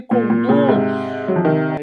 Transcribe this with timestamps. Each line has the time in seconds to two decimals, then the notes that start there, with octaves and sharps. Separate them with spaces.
0.11 A#2
0.30 A#2
0.49 A#2 C#3
0.68 G#2 C3
1.28 F#3
1.36 F3
1.45 C3 D#3